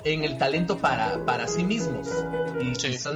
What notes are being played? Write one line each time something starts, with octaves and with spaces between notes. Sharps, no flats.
C#3 E4
C#3 D#4
E2 C#5
B4
G#3
A#4
E3 G#4
C#3 B4
A#4
E2 B4
B4
C#3
A#4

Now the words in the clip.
en el talento para, para sí mismos y quizás